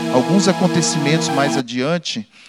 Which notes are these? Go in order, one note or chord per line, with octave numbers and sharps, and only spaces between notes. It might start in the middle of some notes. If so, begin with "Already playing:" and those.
Already playing: E3 A#3 E4 G#5
G5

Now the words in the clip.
Alguns acontecimentos mais adiante